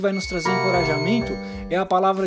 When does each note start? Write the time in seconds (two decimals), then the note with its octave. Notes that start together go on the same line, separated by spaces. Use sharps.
0.14 C#7
0.45 C3 A#3 F#4 A#4 B5
1.21 G2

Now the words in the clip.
vai nos trazer encorajamento, é a palavra